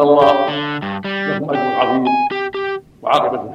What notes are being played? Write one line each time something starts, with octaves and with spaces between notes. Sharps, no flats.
G4
D3
G2
G3
G4
G#5
G4
G4